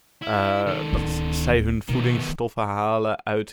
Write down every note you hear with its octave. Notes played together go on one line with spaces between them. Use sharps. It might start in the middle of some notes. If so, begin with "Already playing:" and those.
E4
D#3 A4
D1 B3
B2 D#3 B3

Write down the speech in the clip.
eh, dat zij hun voedingsstoffen halen uit...